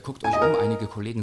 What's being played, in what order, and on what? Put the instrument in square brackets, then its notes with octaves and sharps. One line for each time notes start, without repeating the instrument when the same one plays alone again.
[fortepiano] G#5
D#5
A#4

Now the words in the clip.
guckt euch um. Einige Kollegen